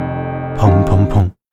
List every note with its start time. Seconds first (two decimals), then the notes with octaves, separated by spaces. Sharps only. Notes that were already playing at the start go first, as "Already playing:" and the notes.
Already playing: F1 F2 D#3
0.66 C3 D#3 F5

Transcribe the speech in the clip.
砰砰砰，